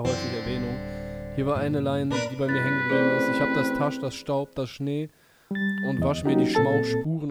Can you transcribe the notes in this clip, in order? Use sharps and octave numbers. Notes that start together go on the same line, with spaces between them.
F#2 D3 E3 C4
D1 G3
G2 A#2 E3
A#2 D4 A#4 B4
E2 G2 B4 A6
A1 C4 G#4 C5 D5
G3 A6
E2 D#5
F#3 A#3 C#4 D#4 F#4 G4
A#2 C4 A4 A5 A6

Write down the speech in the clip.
häufig Erwähnung. Hier war eine Line, die bei mir hängen geblieben ist. Ich hab das Tasch, das Staub, das Schnee und wasch mir die Schmauchspuren